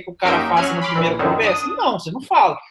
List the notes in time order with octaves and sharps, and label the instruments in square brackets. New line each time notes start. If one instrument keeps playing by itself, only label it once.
[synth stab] F#2 A#3 D#4 G4 E5 D7
F#3 C#4 F6 F#6 G#6
B5 C6 D6 F6
A#1 E3
F#2 D3 D#3
D4 D#6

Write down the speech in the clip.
que o cara faça na primeira conversa? Não, você não fala.